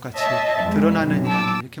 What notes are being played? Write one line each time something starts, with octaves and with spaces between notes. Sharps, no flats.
C#5 D#5 E5 A5
F2 G#3
B1 F#2 B2
A5 D6 E6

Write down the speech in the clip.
같이 드러나느니라 이렇게